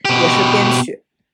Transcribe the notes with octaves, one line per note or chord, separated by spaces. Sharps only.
B2 G4